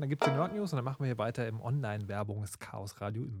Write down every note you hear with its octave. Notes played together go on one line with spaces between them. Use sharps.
A#3 E4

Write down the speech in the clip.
Dann gibt es die Nerd News und dann machen wir hier weiter im Online-Werbungs-Chaos-Radio im